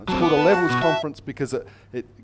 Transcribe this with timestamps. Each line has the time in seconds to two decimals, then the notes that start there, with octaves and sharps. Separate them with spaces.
0.08 F#3 C4 A5
0.21 B3 D6
0.35 B4 A5
0.50 F#4
0.70 B2 C#6
0.82 E5 A5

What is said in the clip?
It's called a levels conference because it, it